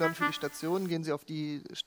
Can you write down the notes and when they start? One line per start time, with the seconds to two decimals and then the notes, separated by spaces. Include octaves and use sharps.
0.03 E4
0.21 D4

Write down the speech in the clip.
dann für die Station, gehen Sie auf die,